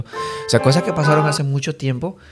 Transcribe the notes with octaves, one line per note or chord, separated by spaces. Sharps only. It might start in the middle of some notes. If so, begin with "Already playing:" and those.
A4 C5
G3 C4 C#4
D#3 G#3 G4 B4 D#6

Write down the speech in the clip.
O sea, cosas que pasaron hace mucho tiempo.